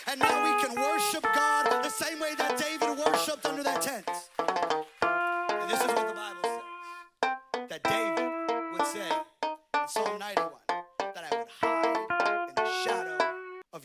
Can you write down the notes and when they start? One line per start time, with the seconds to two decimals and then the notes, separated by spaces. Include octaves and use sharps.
0.21 C4 A4
0.29 B3 G#4
0.77 G#4
1.24 A#3 A4
1.66 A#3
1.71 B3
2.40 C4
2.49 B3
2.82 A#3
3.06 D#3
3.14 E3
3.45 D#3
3.67 F3
3.75 E3
4.07 F3
4.39 E3
4.48 F#3
4.56 F3
4.62 E3
4.70 D#3
5.02 E3 F4
5.49 G#3
5.73 C4
5.80 B3
5.89 A#3
5.96 A3
6.44 A#3
7.23 C4
7.54 B3
7.85 C4 E4
8.17 B3
8.49 A#3
8.79 D4
9.11 D#4
9.43 D#4
9.74 D4
9.96 A3
10.06 G#3
10.37 E3
10.69 F3
11.00 G3
11.32 A#3
11.63 A#3 E4
11.83 A#3
11.95 A3
12.10 F4
12.20 G3
12.25 G#3
12.57 A3 F#4
12.89 A#3
13.20 E4